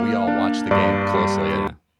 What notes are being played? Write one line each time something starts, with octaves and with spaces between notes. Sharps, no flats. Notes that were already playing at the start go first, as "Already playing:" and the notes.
Already playing: A#3 F5
D4
G2 D5
G3